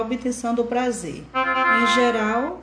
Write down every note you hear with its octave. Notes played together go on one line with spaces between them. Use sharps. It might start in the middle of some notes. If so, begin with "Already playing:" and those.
C4
F4
C4
F4